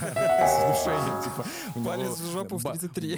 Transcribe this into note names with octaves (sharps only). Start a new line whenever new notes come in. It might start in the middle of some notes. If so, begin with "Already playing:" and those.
E5
F#5
D#2 G#5
C#3 F#3